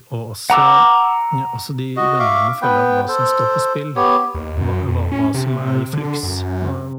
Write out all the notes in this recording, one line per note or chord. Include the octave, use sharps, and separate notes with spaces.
F#5 A#5 D6 E6
F#4 D#5
E5 F5 C#6 D6
B3 B4 G5
A4 C5
B3 G4 C#5
D#2
F#2
F2
C#4
C3
D3
F#2